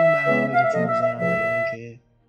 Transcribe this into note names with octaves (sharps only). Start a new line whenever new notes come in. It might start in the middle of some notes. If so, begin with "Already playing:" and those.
Already playing: E5
C#3 E3 G#3 B3
F5
E5
D3 F3 A#3 D#5
E5
E5
C#2 C3 F3 E5